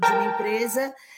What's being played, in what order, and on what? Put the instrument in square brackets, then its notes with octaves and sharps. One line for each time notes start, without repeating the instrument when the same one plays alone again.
[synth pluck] A#4 G5 A5